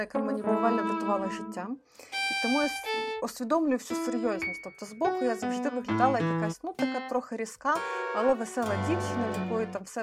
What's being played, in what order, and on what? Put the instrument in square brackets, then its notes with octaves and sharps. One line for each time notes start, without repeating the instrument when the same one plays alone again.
[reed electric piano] C4 C#4
[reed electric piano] G#3 A3 [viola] E4
[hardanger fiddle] G5
A4
[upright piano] E4
C#7
F#4
B3
A2
E3
[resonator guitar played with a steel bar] C4
[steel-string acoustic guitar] E4 G4 B4 [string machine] F#4 [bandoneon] A#4 C#5
[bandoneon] D2 A3 [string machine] G2 F#4 D5 [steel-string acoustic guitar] B3 F5
[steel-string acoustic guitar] F#3 [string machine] F4